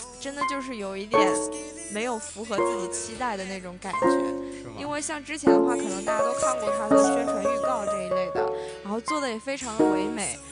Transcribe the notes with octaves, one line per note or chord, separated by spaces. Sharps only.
C6
D#4 A4 C#5 C#6
F4 A#4 C#5 C6
C6
C#4 F4 C5 A#5
C#4 F4 A4
D#5
C#5
D#5
C#5
C#4 A4 C#5 D#5
F#5
F5
D#5
C#5
D#5
D#5
C#5
F#4 A4 C#5 F5
C6
D#4 F#4 A#4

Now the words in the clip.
真的就是有一点。没有符合自己期待的那种感觉。因为像之前的话，可能大家都看过他的宣传预告这一类的，然后做的也非常的唯美。